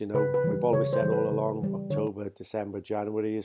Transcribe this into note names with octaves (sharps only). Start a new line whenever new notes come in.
C#3 B4
B4
E3 G3
C#3 C#5
C5
E3 G3
B4
C#3
E3 G3
D3 C#5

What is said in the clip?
You know, we've always said all along October, December, January.